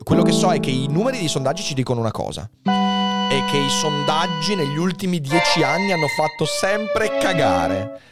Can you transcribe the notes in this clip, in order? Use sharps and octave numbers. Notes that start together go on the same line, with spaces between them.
E3 G3 A3
G3 B4 F#5 F#6
C5 D5 F5 A5 A#5
A#5 C7
D5
C#4 E5